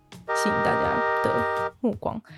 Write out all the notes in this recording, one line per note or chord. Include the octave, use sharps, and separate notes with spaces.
G4 A#4 D#5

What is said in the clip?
吸引大家的目光。